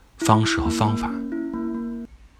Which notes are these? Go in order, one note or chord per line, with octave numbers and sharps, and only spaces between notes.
E4
E4
A#3
A#3
C#4
E4
A#3
A#3